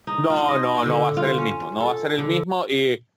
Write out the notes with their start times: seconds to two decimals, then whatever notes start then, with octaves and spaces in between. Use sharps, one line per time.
0.07 D#4
0.30 F4
0.48 D#5
0.86 D3
1.17 F4
1.38 C#4
1.80 A4
2.18 D3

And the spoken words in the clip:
No, no, no va a ser el mismo, no va a ser el mismo y